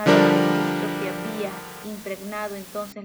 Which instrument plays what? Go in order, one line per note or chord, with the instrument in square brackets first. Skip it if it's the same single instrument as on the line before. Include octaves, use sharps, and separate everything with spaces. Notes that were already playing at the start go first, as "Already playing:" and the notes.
[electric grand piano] D3 F3 G3 D4 A#4